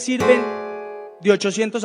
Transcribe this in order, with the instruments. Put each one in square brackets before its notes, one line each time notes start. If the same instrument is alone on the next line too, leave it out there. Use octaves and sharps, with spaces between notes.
[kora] A3 F#4 C5 [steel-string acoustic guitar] G#4 D5